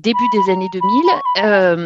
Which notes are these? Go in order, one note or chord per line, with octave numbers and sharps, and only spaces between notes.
B5
B5
A#5
B5
B5
C#6
B5
A#5
G#5